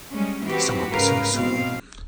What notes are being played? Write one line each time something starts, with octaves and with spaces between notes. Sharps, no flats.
G3 G#3 C#4
E3 C4 F#4 G4 B4
G#2 C#3 A#4 B4 F5
B2 C4 F5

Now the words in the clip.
sum up. So, so um,